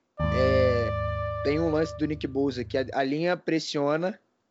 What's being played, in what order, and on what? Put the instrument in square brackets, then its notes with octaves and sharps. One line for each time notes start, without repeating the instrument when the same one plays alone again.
[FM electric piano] D#2 G#2 [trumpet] D5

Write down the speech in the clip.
é tem um lance do Nick Bosa que a, a linha pressiona,